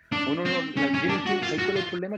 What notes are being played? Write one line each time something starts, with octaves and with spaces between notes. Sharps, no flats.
D4
C4
C#4
C#4
D4
F#4
F4
F#4
F4